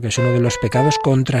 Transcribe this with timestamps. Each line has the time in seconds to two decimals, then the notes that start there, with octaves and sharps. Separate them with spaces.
0.17 C5
0.46 B4
0.74 A4